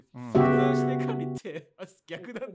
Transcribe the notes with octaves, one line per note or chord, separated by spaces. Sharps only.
C#3 B3 F#4 G4 E5